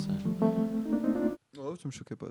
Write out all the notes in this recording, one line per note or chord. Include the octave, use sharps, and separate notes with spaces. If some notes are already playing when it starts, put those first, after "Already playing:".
Already playing: D#3 G3
F3 A3
A3 C4
D#4
A#3 D4
C4 D#4
D4 F4